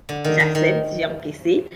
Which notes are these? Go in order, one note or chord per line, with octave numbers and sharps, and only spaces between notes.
D3
D#3
D#3
D#3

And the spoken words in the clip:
j'accepte, j'ai encaissé.